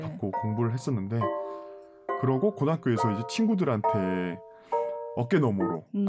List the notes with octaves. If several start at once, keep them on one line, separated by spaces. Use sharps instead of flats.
C5 F5 A#5
E4 G4 D5 F5 C6
G4 C5 F5 C6
A4 C5 F5 A#5
A4 E5 G5 A#5
A#4 D5 G5 A#5
E4 A4